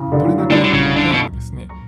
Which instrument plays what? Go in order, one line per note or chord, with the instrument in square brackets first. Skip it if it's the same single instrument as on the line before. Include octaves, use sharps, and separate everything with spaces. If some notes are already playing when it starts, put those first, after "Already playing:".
Already playing: [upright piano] C#3 E3
D3
E3
F#3
[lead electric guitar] D3 [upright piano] E3 G3
[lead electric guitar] D3
C#3
D3
B2